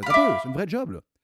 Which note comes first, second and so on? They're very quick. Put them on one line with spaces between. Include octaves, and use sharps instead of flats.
B5 F5 D6 E5